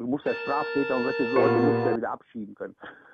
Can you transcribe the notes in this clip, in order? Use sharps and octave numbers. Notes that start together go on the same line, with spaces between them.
A#4 A5
A#2 A#3 B3 F4 G4